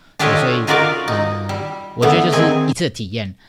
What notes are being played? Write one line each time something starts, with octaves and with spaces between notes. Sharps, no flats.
D4 F4 G4 A4 C#5 D#5
D#4 F4 F#4 A#4 D5 F5
D#4
G3
D3 E3 A3 B3
D#3 C4 G#4